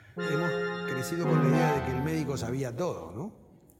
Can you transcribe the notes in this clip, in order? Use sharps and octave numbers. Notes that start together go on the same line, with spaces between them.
F3 G#4 C5 F6 A6 A#6
D#3 F#3 B3 F#4 G#4 C5
A4 C5 E5 F#5 G5 A5
E2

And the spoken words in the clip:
Hemos crecido con la idea de que el médico sabía todo, ¿no?